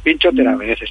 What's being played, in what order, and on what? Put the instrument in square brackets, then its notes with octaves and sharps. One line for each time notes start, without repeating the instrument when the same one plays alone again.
[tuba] C4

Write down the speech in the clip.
pincho te la mereces,